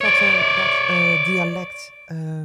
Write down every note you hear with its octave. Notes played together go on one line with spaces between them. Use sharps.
C#5 D5